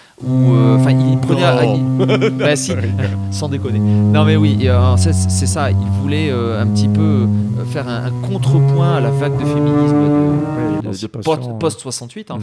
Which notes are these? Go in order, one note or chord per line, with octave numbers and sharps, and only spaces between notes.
C3
C3
G2
G#2
F#2
G2
G#2
B2
C#3
D3
D#3